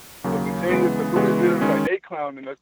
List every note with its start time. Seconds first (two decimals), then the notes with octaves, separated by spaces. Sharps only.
0.24 D#2 C#3 F#3 A#3
0.69 C#3 E3 G#3 B3
1.16 C#3 E3 G#3 B3 F#4
1.61 D#3 G#3 C#4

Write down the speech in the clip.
the Virginias, the Louisvilles, like they clowning us.